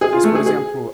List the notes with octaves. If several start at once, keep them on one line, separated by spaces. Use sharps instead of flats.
G#4
F4
A3
G#4
G#4